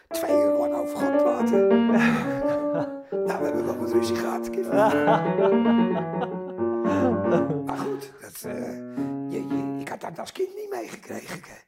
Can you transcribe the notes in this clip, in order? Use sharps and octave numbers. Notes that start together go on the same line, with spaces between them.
E4
D4
C#4
D4
B3
A#3
G3
A#3
A#3
B3
C#4
D4
D4
C#4
G3
F#3
D3
A#2
B2
A#2
A#2
A#2
C#3
D3
E3
F#3
G3
A#3
A#3
F#3
F#3
E3
F#3
F#3
A#2
G2
A#2
G2
A#2
C#3
B2
C#3
C#3